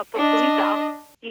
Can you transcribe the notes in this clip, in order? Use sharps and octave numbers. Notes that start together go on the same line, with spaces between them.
D4 D#5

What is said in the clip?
opportunità di